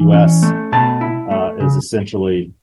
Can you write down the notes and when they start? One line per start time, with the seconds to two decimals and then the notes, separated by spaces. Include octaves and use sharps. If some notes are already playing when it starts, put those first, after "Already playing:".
Already playing: E3
0.13 C#4
0.43 A3
0.72 B2 A5
1.01 E4
1.31 A3
1.60 C#3